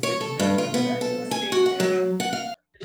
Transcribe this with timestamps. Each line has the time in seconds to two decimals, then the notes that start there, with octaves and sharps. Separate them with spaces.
0.03 C#5
0.21 A4
0.40 G2
0.58 F4
0.74 B3
1.01 A4
1.31 G#5
1.52 F#4
1.66 F#5
1.80 F#3
2.20 F#5
2.33 F5